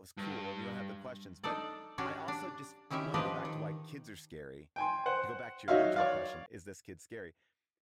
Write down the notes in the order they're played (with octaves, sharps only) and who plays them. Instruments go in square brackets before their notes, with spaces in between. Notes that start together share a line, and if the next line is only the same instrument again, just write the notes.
[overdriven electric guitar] G2
[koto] D4 D#4 A4 D5
C#4 D4 F#4 G4 C#5
D4
D#3 C#4 E4 G4 E5
F3 D4 G4 B4 D#5
D#3
[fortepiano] G5 G#5 C6
C5 F#5
F#3 D#4 F#4 C#5 E5 F5
C#5 D5 F5